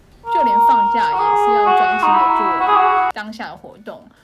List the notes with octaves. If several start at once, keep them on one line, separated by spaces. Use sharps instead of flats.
A#4
A#4
F#4
G#4
F#4
D#4
E4
F#4
G#4
F#4